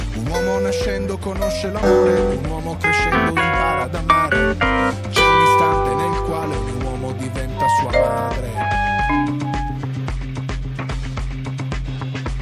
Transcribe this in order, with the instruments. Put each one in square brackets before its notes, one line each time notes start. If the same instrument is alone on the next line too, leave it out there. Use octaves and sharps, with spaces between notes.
[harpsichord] B4
D#5
G2 F#3
[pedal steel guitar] G#4
A3 B3 C4 G4
F#4 B4 C#5 F5
D#4 D6
A3 G4 C#5 F#6
C4 A#4 B4 D5 F5
[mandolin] G4 B4
[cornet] A#5
[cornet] A#3 [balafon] C5 D5 D#5
[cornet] G#5
[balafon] D4
[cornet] G#5